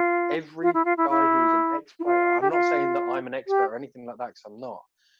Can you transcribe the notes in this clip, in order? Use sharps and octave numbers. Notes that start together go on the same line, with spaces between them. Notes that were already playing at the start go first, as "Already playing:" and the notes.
Already playing: F4
F4
E4
F4
E4
E4
E4
F4
G4
F4
G4